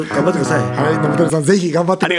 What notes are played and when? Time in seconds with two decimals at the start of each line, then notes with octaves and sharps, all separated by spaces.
0.11 G#2
0.46 B2
0.77 B2
0.81 G#2
0.93 G#2
1.05 C3